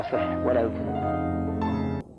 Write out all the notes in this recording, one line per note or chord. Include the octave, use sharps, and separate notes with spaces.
F5
F2 D#4 D#5
F1
A3
C#3
F#5
F5
F2 D#4 D#5
F1
A3
A4 A5
C#3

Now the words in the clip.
يصح ولا يجزي.